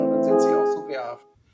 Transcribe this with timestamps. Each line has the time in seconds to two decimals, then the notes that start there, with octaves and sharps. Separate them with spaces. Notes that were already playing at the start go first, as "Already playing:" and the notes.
Already playing: E3 A3 C4
0.30 G#4